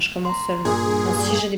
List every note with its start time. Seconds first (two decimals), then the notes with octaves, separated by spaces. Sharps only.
0.25 A#5 C6
0.65 G2 A#2 G#4